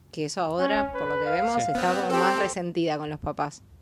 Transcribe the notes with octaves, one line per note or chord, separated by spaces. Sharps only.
C#4
B4
F5
B3 C4
C4 G4 A4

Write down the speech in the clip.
Que eso a Odra, por lo que vemos, Sí. estaba como más resentida con los papás.